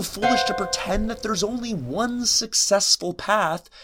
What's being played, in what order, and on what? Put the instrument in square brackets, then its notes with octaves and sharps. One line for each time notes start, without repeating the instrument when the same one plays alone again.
[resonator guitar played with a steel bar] B4 C5 F5 F#5